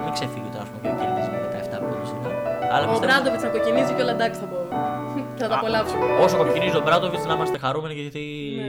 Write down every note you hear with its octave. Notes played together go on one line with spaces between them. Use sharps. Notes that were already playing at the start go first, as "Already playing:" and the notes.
Already playing: B2 A3 D4 F#5
B2 F#3 D4 E5
F#5
E5
D5
B2 A3 D4
B4
D5
E5
F#5
A2 E3 D4
E5
D5
D5
D3 F#3 B3 E5
B2 A3 D4 F#5
E2 B2 B3 D4
F#4
A4
B4
D5
E5
D5
B4
D3 A3 D4
A4
F#4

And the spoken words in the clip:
Μην ξεφύγει τώρα ας πούμε, και κερδίζει με 17 πόντους η Real. Αλλά Ο πιστεύω- Μπράντοβιτς να κοκκινίζει και όλα εντάξει θα πω. και θα τα Α, απολαύσουμε. Όσο κοκκινίζει ο Μπράτοβιτ να είμαστε χαρούμενοι γιατί